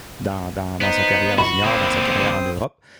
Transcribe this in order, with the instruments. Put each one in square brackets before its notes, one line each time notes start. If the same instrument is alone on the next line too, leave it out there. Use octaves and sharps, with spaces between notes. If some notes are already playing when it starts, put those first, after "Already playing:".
[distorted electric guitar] B3 [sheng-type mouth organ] D#4 C5
[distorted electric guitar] F#4 [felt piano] B5
[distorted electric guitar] D3 A#3 [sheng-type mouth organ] C4 C5 D#6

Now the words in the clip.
dans, dans, dans, sa carrière junior, dans sa carrière en Europe.